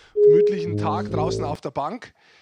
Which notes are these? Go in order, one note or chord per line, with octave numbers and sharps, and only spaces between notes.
G#4
G#2
A1